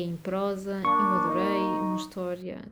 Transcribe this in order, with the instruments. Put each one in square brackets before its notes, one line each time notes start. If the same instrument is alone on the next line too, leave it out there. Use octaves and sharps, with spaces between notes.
[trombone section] A#3 [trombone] D4 [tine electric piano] C#6
[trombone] D#4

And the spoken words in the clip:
em prosa. Eu adorei, uma história